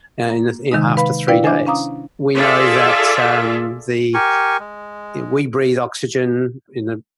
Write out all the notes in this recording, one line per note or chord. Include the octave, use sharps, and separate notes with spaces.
A#3
C3 D#3 G#3 D#4
B4 F5 B5
D4 E4 B4 D5 F5 G5
D4 C5 G#5
C#4 F5 A#5 D6 D#6
F4 G#4 A4 D5 E5
G4 A#4 G#5 C#6
G#3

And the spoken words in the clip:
uh, in the, in, after three days. We know that um, the we breathe oxygen in the